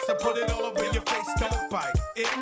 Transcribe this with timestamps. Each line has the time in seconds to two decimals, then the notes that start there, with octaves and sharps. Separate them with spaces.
0.03 C5
0.09 A4 D5
0.25 A4 D5
0.42 D4 E5
0.59 A4 C5
0.76 D4 D5
0.93 D4
1.10 D4 A5
1.19 A#5
1.27 D4 A5
1.44 A4 A5
1.61 D4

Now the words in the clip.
So put it all over your face. Don't bite it.